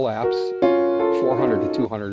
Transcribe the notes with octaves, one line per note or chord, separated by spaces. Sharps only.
F#4 A#4
C#4 F4
F4 A4
F4
D#4 F#4